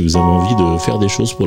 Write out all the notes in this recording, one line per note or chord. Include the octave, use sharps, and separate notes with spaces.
F#3 A#5 C#6